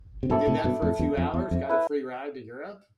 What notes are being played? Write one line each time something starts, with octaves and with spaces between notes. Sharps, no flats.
C3
G2 B2 E4 A4 D5
A2 C3
G2 B2
F2 A2
E2 G2
F2
E2
F2
E4 B4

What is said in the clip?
did that for a few hours got a free ride to europe.